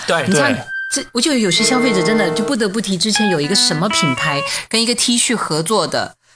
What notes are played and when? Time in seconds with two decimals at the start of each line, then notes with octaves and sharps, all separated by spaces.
0.19 G6
1.32 C7
1.57 D#3 A3
3.16 G#5
3.44 B3
3.91 E4
4.17 C#5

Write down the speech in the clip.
对你像对 这，我就有些消费者真的就不得不提，之前有一个什么品牌跟一个 T 恤合作的，